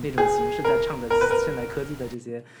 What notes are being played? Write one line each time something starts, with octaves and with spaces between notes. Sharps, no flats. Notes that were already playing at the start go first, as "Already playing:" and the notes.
G#4
A#4
A#4
B4
A#4